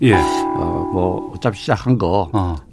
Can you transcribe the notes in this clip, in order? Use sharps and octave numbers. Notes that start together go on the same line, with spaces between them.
D4 E4 F#4 G5 G#5 B5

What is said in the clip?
예. 어, 뭐 어차피 시작한 거 어.